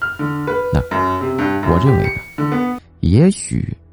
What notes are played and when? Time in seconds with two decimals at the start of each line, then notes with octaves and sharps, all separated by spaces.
0.02 F6
0.19 D3
0.47 B4
0.91 F#2
1.21 C3
1.38 G2
1.63 F#2
1.86 G4
2.04 C#7
2.38 D3
2.52 B3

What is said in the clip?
那，我认为呢，也许